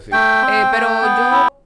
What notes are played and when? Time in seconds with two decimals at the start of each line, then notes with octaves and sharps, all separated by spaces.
0.12 A3 G5
0.42 C4
0.71 A3
1.01 B3
1.31 E4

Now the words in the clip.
sí. Eh, pero yo